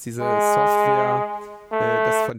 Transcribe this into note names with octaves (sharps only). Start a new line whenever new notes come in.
G#3
A3